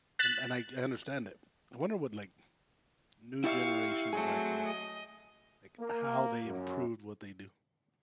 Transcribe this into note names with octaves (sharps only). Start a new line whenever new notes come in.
F#6 A6 B6 E7
E4 G4 E5 F5 C#6
F#3 A3 C4 G#4
D#5
A#3
F#2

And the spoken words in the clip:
and and I, I understand it. I wonder what like new generation blacksmith, like how they improved what they do.